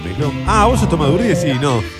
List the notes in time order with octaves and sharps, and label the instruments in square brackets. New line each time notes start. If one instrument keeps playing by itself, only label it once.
[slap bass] C3
C2
C2
F3
F3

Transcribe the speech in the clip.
Me dijeron, ah, ¿vos sos tomadurri? Sí, no.